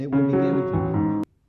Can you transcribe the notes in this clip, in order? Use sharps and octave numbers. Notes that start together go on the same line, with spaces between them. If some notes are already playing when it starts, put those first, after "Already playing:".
C#3
F#3
F#3
A1
G#2